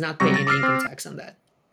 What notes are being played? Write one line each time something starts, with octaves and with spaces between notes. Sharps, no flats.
C3 F#3 G3 C#6 A#6
A6 A#6
D6 E6 F6 C7
C4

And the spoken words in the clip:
not pay any income tax on that.